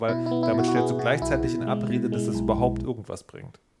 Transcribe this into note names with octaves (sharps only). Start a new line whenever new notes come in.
B2 E4
E4
B3
E4
B2 F#4
F#4
B3 G#4
B2 F#4
B1 E4
B2
G#3
B2
G#3
B1
B1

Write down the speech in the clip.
weil damit stellst du gleichzeitig in Abrede, dass das überhaupt irgendwas bringt.